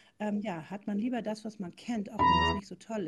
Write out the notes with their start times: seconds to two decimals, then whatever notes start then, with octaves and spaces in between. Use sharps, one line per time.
2.19 E2 E3 A#5 B5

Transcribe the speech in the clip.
ähm, ja, hat man lieber das, was man kennt, auch wenn es nicht so toll